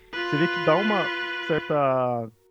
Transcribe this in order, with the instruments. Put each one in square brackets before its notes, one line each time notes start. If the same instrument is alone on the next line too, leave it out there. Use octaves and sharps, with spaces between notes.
[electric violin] F4 B4